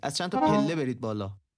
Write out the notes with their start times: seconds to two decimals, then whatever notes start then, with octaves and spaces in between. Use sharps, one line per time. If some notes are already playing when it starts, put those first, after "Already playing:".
0.34 C4
0.41 D#4
0.47 G#3